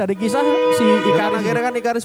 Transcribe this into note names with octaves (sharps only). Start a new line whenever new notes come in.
D#4 B4